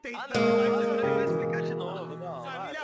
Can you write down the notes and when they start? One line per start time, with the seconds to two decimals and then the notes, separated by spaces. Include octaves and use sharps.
0.34 G#3 A#3
1.03 C#3 G4
1.27 B2 E3